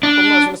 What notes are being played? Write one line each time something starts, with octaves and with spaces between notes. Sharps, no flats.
D4